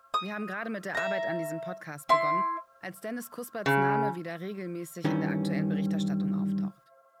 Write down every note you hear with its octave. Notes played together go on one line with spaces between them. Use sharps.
D#6
E5 A#5
E4 C6
C#3
G2 D#3 E3 G3 C#4